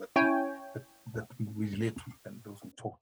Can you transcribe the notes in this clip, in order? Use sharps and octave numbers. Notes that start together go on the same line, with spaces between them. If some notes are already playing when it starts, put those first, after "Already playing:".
C#4 E4 C#5 G5 G#5